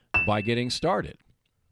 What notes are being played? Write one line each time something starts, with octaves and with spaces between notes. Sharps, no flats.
E7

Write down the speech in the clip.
by getting started.